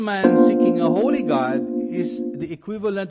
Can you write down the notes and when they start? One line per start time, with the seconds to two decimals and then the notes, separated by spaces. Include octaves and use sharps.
0.23 A#3 B3 D4 F4 C5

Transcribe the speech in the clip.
man seeking a holy God is the equivalent